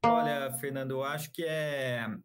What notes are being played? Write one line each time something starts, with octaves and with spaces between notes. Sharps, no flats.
A#3